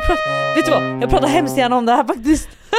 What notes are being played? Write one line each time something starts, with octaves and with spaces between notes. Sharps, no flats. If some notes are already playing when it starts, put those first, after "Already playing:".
Already playing: D#5
C#3
C3